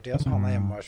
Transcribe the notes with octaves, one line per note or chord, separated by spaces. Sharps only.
C#3
D3
C3
G2